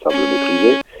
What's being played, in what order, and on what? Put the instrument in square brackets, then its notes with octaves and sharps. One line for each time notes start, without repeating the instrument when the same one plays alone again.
[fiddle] C#4